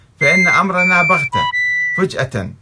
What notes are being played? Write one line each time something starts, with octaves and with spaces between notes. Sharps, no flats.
C7
D7
B5
B6